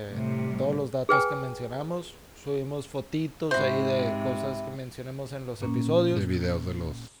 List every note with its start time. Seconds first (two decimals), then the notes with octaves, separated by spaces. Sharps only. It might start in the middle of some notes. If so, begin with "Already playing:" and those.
0.11 A2 C3 G3
1.09 G#4 B4 G5 G#5
3.51 G#2 C3 F#4 C5 E5 B5
5.62 A#2 A#3 C#4